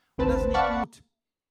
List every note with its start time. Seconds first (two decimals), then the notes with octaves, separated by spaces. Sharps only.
0.18 G#1 D2 C4 B4 A5
0.54 D5 F5 F#5 A5 B5 C#6